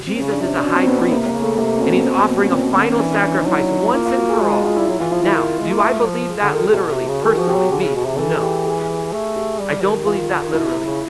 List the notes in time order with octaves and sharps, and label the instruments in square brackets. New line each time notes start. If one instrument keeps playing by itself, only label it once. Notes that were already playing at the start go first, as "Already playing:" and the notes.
[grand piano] C4
[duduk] C#3 [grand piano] C#4
[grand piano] D4
[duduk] C3
[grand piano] D4
D4
[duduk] B2 [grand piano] C#4
[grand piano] C4
[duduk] B2 [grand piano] B3
[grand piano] B3
[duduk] C3 [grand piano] A#3
[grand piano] A#3
[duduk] C#3
[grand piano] A3
[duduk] C3 [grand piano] A#3
[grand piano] C#4
[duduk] B2 [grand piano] C4
[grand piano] B3
[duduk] B2 [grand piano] C4
[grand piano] B3
A#3
C#4
[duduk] A#2 [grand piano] C4
[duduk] B2 [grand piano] C4
[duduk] D3 [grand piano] B3
[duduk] D#3 [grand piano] C#4
[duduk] E3 [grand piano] D4
[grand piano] C#4
D4
D#4
[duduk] F#3 [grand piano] E4
[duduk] A#3 [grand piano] F4
[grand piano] F4
F#4
G#4
[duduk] G#3 [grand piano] G#4
[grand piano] F4
[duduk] G#3 [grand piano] F4
[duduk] G3 [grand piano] E4
[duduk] F#3 [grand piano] E4
[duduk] E3 [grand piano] F4
[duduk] F3 [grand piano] F4
[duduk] E3 [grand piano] E4
[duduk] D#3 [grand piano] F4
[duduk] G#3
A#3
A3
F3
[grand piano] G#4
[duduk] D3 [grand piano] G#4
[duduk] D#3 [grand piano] A4
[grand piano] G4
[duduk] C3
[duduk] B2 [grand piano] F#4
[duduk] C3
C#3
[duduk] D#3 [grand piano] G#4
[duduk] F3 [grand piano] F#4
[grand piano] G4
[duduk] F#3
[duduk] D3 [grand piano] G#4
[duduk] C#3
B2
C3
[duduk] E3 [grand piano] A4
[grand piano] G4
G#4
[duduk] A3 [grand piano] G#4
[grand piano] G4
[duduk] G3
D#3
[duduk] E3 [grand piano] F4
[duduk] D#3
D3
D#3
[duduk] B2 [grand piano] E4
[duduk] C3
C#3